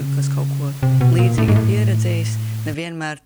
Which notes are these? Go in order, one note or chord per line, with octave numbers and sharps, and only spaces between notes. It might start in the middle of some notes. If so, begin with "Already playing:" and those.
Already playing: C#3
C3
B2
A#2
A2
G#2
A2